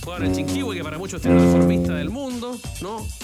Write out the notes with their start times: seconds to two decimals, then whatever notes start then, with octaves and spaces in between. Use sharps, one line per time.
0.18 F#2
1.25 F2